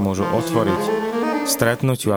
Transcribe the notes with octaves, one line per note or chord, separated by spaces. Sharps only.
F3
E3
E3
F3
G#3
A3
A3
A#3
D#4
D4
C#4